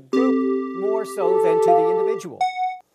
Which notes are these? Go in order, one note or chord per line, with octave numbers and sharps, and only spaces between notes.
C4 G4 A4
A4
F5
F#5